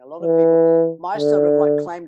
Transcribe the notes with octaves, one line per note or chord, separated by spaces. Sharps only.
E3
D3